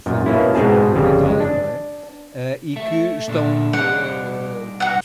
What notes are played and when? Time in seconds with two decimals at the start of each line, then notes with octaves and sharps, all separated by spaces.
0.06 F#2 A#2
0.26 B2 A#3 C#4 E4
0.55 G#2 B2 C4 G#4 A5
0.94 G1 F2 C#3 G3
1.26 G#3
1.40 D4
2.76 A3 E5
3.28 A#2 D4 E5
3.73 G3 D4 D#4 F#5
4.80 F#4 F#5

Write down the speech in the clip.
sul, no sul de, de Itália, não é? Uh, e que estão uh, que